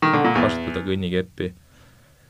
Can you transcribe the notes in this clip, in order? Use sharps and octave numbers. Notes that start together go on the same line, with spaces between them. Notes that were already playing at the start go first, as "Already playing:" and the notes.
D#3
D3
A#2
E2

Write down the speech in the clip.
kasutada kõnnikeppi